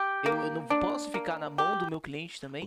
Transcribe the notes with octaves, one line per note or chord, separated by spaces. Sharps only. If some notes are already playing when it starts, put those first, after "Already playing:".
Already playing: G4
A#3
D4
A#3
G4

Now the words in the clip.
Eu, eu não posso ficar na mão do meu cliente O também.